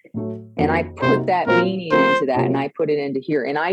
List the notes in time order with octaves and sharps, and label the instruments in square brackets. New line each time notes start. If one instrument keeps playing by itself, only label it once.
[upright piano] A2 F#3 A3
F2 D#3 A#3 C#4 F#4
[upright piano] C3 F#3 A#3 D#4 F#4 [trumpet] C5
[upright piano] A#2 F#3 C4 F4 C5 [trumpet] A#4
[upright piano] F3 A3 C4 F4 A#4 [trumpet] C5
[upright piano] C3 F#3 A#3 C#4 F4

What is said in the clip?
and i put that meaning into that and i put it into here and i